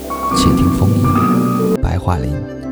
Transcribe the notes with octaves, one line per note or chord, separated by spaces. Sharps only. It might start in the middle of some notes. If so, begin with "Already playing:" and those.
C#6
C#6
F2 C3 D#3 F#3 B3 D6
F2 C3 D#3 F#3 B3
D6
B2 F#3 A3 D4 D#6
F#3 A3 D4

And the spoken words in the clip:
窃听风吟，白桦林，